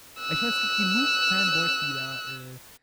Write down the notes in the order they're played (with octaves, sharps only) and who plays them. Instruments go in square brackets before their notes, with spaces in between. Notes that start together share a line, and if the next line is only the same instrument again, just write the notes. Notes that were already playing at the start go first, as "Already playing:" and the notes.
[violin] E6 F#6